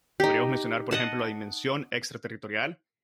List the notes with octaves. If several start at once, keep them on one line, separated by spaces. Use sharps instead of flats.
D#4 G4
D#5 F#5 A5